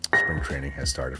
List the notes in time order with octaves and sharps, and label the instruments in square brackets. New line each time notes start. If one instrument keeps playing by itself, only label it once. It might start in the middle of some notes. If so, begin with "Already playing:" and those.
[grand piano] A#6